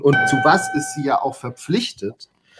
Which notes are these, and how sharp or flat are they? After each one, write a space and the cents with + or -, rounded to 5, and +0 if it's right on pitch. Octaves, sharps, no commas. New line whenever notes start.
G5 -40